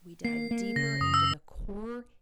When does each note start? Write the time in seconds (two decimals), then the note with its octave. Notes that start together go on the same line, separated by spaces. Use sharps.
0.24 A#3 C7
0.51 A#3
0.76 C#3 A#6
1.01 F#2 D#6
1.14 E6